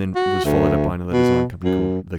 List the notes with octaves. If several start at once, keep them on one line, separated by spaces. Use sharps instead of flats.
F#4
D2
B2
F#2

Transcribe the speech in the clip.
then was followed up by another design company called The